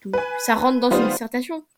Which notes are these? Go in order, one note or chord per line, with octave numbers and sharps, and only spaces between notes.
B4 G#5
D#3 G3 B3 F4 C5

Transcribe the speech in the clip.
Donc ça rentre dans une dissertation.